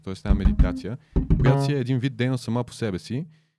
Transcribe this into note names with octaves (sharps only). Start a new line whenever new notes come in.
G#3
G#3
C4
C4
D#3
C3
C#3